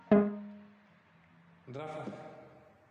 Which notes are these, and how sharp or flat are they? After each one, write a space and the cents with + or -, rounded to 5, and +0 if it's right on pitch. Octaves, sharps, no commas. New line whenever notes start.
G#3 -15